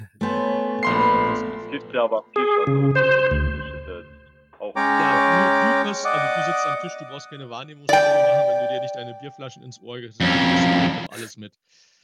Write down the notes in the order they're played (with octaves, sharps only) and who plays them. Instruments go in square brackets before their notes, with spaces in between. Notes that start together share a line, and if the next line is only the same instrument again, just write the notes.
[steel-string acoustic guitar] A3 B3 [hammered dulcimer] C#4 C5 G#5
[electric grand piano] A#1 C6 C7 [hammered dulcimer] F4 B4 C5
[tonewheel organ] G#4
C#3
C5
D2
[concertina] G#3 C#4 C#5 G5 A#5 D6
D5 D#5 F#5 D6
[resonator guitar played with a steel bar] D5 G5
[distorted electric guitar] F2 C#4